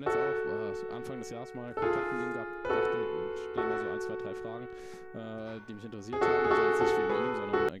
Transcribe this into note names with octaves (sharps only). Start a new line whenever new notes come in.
F#4 A4
A4
F4 G#4
B4
F#4 A4
F#4 A4
G#4
F#4 A4
G#4
F#4 A4
F#4 A4
G#4 B4
F#4 A4